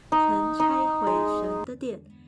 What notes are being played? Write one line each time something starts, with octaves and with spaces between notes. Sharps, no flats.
D#4
D#4
G#3